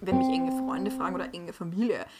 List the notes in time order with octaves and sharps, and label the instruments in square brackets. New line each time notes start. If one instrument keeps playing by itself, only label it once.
[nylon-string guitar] C4